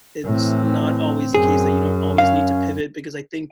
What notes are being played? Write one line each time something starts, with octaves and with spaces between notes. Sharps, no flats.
A2 E3 C4
F#2 G#4
C#4 F5